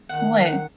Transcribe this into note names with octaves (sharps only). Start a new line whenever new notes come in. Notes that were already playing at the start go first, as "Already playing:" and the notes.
D#3 F#5
F#5